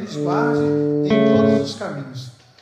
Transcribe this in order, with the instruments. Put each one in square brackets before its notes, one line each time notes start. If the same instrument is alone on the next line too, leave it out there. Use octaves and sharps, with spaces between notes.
[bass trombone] D3
[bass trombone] C#3 [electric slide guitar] A3